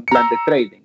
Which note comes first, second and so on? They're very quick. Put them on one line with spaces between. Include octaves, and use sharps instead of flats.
C#7 A#5 E6